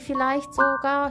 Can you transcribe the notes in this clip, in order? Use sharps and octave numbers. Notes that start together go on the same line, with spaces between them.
C#6
A#5 C6 D6 F#6 G6